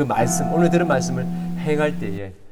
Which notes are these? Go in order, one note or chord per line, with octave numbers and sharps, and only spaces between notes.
F3 G#3 B3 E4 F#4